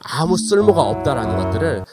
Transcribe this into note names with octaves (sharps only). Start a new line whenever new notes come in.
A3 D#4
C#2 G2 B2 F#3 E4
F#2